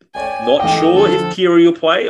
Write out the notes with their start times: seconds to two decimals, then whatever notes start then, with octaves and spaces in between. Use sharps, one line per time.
0.15 C#5 D5 G5 G#5
0.60 E3 A3 D#5 G5 D6
0.94 D3 F3 A4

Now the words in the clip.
not sure if Keary will play.